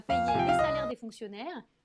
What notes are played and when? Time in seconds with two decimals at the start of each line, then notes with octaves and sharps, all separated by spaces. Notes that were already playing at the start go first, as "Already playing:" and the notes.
0.09 F2 F5
0.28 G#5
0.34 C3 F3 G5
0.49 F5
0.59 C2 D#5